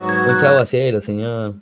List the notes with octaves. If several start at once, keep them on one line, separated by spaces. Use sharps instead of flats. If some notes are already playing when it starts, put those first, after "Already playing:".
Already playing: G#2 F#3 B3 F#4
G#6
F#6